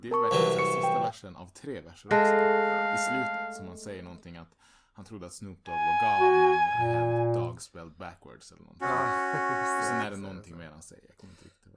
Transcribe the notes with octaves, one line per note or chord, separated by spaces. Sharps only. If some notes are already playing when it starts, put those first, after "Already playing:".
A#4 A5 C#6
C2 E3 F#3
C#6 C#7
G5
G#3 A3 F5 A5 F#6 A#6
G#5
F#4
A#2
C#4 F#4